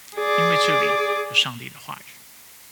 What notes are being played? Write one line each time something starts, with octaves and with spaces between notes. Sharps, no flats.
G#4 D5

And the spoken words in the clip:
因为这里有上帝的话语，